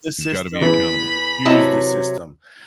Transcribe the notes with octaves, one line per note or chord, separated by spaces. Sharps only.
E7
E2 C#3 E3 B3 E4 B5
C3 F#3 E4 D#5 A5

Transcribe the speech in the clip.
You've got to be accountable. Use the system.